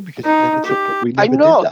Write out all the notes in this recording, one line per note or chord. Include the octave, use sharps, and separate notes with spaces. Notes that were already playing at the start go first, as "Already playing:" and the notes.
D#4
G4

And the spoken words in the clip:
because it never took. But we I know Did that.